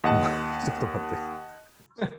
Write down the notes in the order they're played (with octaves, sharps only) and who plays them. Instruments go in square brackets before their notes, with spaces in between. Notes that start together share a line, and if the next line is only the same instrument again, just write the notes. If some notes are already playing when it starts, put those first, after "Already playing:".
[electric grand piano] D#2 [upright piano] D#5 F#5 A5